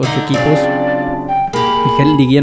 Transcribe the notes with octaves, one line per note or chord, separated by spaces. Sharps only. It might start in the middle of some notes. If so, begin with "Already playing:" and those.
D3 D#4
C#3 F#3 C4 D4 F4 D5
G5
A#3 G4 G#4 B5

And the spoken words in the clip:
ocho equipos. Y qué liguilla